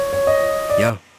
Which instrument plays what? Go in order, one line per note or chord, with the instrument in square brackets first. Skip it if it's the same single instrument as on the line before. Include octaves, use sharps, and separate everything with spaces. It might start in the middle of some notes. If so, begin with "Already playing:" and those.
Already playing: [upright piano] C#5
C#5
D#5
D5